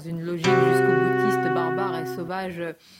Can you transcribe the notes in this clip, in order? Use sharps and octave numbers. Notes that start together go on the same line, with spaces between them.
C3 G3 F#4